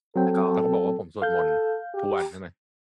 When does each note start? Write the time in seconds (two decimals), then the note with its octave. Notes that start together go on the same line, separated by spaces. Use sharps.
0.16 F#3 C4 A4 G5
1.22 A4 F5 G6
1.94 G4